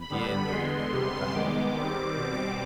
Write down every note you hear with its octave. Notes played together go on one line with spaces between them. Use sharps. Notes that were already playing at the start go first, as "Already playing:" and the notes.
Already playing: B5
D3 G3 B3
D3 G#3 B3 C6
C3 G3 B3
D#3 G#3 B3 D6
D#3 G3 C4
B2 G3 C4 D6